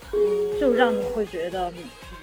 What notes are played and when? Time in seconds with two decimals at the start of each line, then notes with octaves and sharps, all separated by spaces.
0.13 G#4
0.72 B4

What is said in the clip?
嗯，就让你会觉得